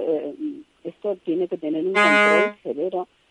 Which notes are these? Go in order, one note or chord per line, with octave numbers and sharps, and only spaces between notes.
G#3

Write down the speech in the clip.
eh, esto tiene que tener un control severo